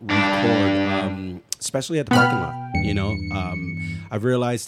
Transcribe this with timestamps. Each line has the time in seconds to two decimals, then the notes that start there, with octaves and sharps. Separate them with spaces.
0.10 G2 D4
2.11 B2 B3 G5 B5 F6
2.74 E2 G2 C#7